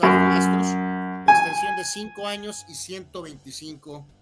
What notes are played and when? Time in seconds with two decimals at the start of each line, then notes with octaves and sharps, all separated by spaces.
0.03 F#2
1.28 G#5